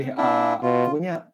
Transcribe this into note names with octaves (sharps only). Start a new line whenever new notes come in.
D4 E4
B2 F4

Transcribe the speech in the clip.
Oh, iya. eh, pokoknya